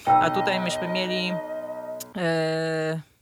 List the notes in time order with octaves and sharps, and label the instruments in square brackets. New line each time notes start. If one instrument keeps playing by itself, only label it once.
[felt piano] B1 [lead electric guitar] D#5 [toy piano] G5 E6